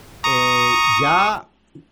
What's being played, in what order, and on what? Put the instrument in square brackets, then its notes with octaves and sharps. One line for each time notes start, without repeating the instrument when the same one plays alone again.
[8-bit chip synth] A#5 [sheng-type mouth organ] C#6 D#6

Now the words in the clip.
eh, ya